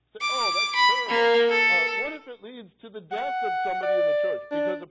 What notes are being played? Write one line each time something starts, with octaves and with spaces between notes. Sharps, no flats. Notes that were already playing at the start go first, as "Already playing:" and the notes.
D6
B5
A#3
A4
F#5
D5
D4